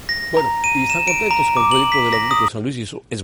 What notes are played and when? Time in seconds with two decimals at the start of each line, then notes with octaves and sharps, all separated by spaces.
0.09 A#6
0.37 A#5
0.64 D#7
0.90 E7
1.07 D7
1.31 A#5
1.57 D6
1.71 F#7
1.92 B6
2.13 A#6
2.31 D#6